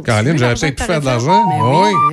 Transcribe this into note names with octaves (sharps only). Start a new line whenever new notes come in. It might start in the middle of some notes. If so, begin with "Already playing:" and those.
A#5
F#5
B5
A#5
D6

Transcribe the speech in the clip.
Caroline, j'aurais peut-être pu faire de l'argent. Mais oui. oui.